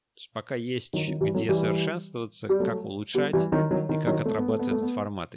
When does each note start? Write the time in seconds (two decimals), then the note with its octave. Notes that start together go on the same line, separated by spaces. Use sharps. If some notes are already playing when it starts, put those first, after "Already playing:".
0.93 D#3 F#3
1.07 D#3 F#3
1.21 E3 G3
1.34 F#3 A3
1.49 E3 G3
2.49 G3
2.60 F#3 A3
3.14 G3 B3
3.33 E3 G3
3.52 D#3 F#3
3.71 D#3 F#3
3.89 D#3
4.07 D#3 F#3
4.25 A3
4.37 B3
4.48 A3
4.59 B3
4.71 A3
4.82 B3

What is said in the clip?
То есть пока есть где совершенствоваться, как улучшать, и как отрабатывать этот формат.